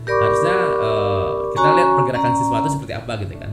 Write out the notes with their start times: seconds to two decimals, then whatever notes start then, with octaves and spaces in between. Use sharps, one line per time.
0.07 G4 A#4 D5 B5 C#6 D6
1.56 C#4 F#4 C#5 G#5 A#5 C#6
2.14 C#4 D5 A#5